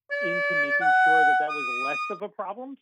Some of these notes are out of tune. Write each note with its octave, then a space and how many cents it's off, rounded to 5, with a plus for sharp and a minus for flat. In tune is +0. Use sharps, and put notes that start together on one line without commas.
D5 -35
F#5 +15
D#6 -20